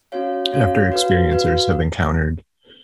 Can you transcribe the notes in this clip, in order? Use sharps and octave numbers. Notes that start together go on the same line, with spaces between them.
C#4 F#4 C#5 F5
C#4 F#4 C#5 F5
F#4 B4 F5
F#4 B4 F5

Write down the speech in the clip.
after experiencers have encountered